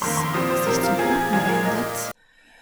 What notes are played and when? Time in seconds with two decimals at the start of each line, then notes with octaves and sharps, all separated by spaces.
0.01 F2 D#3 A#3 C6
0.17 C6
0.34 A#2 F3 C4 D#6
0.50 C5
0.67 C3 F3 C4 A#4
0.83 F4
0.99 C3 F3 A#3 G#4
1.33 A#2 F3 G#3 G#4
1.48 A#4
1.65 A#2 A#3 D#5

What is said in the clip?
es sich zum Guten wendet.